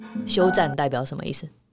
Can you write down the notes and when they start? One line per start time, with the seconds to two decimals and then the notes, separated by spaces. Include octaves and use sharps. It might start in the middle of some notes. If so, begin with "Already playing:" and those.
Already playing: A3
0.15 G#2
0.41 G#2 F#5 F#6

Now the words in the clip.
休战代表什么意思？